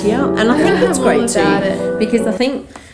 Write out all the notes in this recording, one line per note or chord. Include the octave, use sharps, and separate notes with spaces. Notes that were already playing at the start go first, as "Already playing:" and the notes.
Already playing: E2 C#3 F#3 B3 E4 G4
E4 G4
F#2 D3 F#3 F#4 A4
G4 B4
F#2 E3 B3 G4 B4
B4 D5
F#3 C#4 F#4 A4 C#5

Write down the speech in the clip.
good. Yeah, and I think that's great too it. because I think